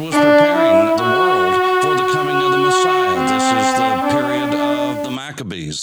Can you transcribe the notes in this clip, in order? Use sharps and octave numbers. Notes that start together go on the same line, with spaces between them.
D4
E4
F#4
F#4
C4
D4